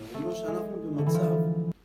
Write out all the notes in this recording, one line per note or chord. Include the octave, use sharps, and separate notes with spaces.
A3
G#3
D3
E3
F3